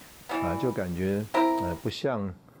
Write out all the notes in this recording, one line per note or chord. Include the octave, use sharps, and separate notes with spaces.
E3 G3 B3
C4 E4 G4 A#4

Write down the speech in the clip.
啊，就感觉呃不像